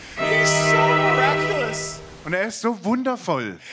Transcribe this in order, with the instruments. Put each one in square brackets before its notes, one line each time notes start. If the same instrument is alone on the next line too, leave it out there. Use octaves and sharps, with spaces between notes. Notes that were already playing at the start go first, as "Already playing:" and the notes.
[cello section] D#3 G4 B4 E5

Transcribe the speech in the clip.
He's so miraculous. und er ist so wundervoll.